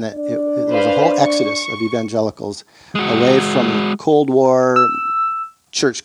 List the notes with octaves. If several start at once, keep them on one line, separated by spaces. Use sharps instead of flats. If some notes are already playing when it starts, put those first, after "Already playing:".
D4 D5
B4 C5 F5
C#6
G#3 F#4
E6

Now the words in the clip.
that it, it, there was a whole exodus of evangelicals away from Cold War church